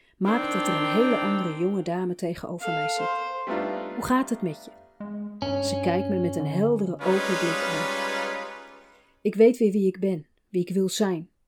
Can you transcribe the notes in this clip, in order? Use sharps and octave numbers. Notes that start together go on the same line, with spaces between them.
D#3 C4 D4
A4 F5
C5
G3 A3 B3 D4 D#4 F4
G#3
G2 C#4
D3
G3 G#3 C#4 D#4 F4 B4